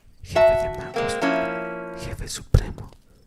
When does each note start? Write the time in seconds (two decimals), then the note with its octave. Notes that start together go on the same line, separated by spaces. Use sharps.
0.35 F#4 E5 A5
0.94 G#3 A#3 C4
1.21 F3 A#3 C#4 E4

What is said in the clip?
Jefe de magos. Jefe supremo.